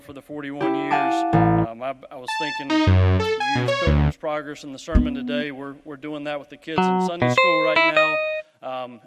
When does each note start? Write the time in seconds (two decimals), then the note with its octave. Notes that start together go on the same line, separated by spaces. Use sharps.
0.61 E4 G4
0.91 F5 F#5 G#5 A5 D6
1.33 A1
2.28 A5
2.70 D#4
2.87 F#2
3.20 A4
3.40 G#5
3.55 B2
3.68 C#5
3.86 D2
4.95 B3
6.78 F#3
7.22 B2
7.38 C5
7.76 E4
7.97 D#5